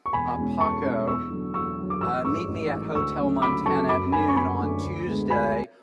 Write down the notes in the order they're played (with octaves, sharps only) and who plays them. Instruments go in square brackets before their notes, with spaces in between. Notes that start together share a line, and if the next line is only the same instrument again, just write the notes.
[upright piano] C#6
E1 G#5 B5
E2 B2 G#3 C#4
E1 A5 C#6
E2 B2 G#3 C#4
E2 C#6 E6
D3 F#3
E2 C#6 E6
D3 F#3
D6
A1 C#6 E6
G#2 G#3 C#6 E6
A1
G#2 G#3
D2 C#6 E6
C#3 F#3 A3 C#4
D2 B5 D6
C#3 F#3 A3 C#4 A5 C#6
F#2 B5 D6
D3 A3 G#5 B5
C#6
F#2 G#5 B5
D3 A3
D2
D3 G#3 B3
D2 G#5 B5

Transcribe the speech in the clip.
uh, Paco, meet me at Hotel Montana at noon on Tuesday.